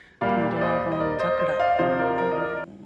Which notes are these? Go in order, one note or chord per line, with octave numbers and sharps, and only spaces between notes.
A#2 G3 D5 F5
D5
C5 D#5
D#5
A#4 D5
C5 D#5
C5 D#5
D#5
D5 F5
C3 F3 C5 D#5
A#4 D5
A#4 D5
D#5
A#4 D5